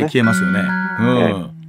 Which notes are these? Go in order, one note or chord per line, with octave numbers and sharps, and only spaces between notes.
F#3 F6 F#6 B6
A#5 F#6 G#6